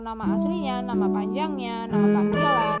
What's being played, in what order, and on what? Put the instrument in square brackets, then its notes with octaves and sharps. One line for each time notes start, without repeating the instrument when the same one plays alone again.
[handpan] G3 E4
G3 D4 F#4
[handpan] E3 [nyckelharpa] G#3
[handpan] E3 D#5 [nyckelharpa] D5